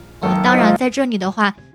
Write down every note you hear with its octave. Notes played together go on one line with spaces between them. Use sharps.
F#2 D#3 A#3 A4
C5
D#4
D#3 A#3 F4